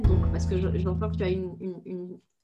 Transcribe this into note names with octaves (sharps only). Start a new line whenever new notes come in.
E2 A2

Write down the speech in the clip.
Donc, parce que j'entends que tu as une, une,